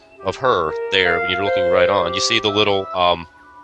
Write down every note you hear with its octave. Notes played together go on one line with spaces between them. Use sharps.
G4
A#4
F5
C5
G4
E5